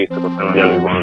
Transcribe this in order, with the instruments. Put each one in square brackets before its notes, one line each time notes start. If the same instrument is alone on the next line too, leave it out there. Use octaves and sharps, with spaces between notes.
[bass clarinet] F3 [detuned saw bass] C4
[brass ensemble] F#4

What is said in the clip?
így szokott lenni, hogy elő van